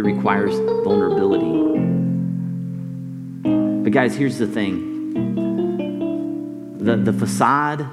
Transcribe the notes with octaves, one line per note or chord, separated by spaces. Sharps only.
B2 G3 C4 G#4
A4
A4
A#4
G#4
G4
E4
D#4
C3 F3 A3 C4
B2 G#3 C4 D#4
B2 G3 A#3 E4
E4
F4
D4
E4
A#2 G3 C4